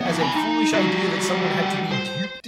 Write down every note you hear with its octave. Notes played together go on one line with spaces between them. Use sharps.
F3 B3
G#5 B5
D#4
G3 F#4
C5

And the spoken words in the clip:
as a foolish idea that someone had to be duped